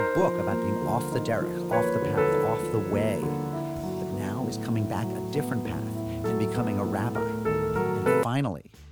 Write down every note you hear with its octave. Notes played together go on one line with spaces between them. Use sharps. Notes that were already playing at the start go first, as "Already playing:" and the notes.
Already playing: D#4 A#4 C5
F3
A#3
D3
D#4
F3
A#3 B4 C#5
D3
A4 B4
D#4
F3
A#3
D3
E4
F#3
B3
A2
E4
F#3
B3
A2
E4
F#3 A4
B3
A2
A3 A#4
D#3 A4
F#3 A#4
C3 A4 B4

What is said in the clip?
book about being off the derech, off the path, off the way, but now is coming back a different path and becoming a rabbi. And finally,